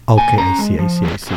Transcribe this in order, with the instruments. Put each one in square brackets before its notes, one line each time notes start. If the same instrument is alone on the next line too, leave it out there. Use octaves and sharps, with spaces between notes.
[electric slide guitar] A#2 G#5
C#4 A#5
G#3
F3